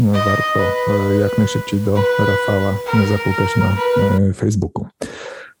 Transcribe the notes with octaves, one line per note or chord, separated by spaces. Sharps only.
D#5
B4
B4
A#4
A#4
B4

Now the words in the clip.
warto jak najszybciej do Rafała zapukać na Facebooku.